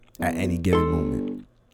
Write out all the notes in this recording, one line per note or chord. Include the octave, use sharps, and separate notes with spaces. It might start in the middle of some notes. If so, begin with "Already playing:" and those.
E2
G#2 A4 C6
G1